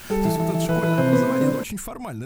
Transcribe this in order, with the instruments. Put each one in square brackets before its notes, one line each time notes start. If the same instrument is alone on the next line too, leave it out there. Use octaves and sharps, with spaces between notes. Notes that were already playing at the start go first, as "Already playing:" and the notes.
[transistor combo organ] G3 [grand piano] A4
[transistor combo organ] E3
E3
E3
[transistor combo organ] E3 [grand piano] B4
[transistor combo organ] E3 [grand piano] B4
[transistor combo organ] C3 [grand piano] C5
[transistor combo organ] B3 [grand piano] B4
[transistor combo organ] C4
D3